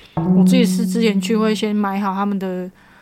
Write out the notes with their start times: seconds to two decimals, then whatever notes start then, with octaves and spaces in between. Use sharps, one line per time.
0.17 E3
0.26 F#3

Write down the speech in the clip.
我自己是之前去会先买好他们的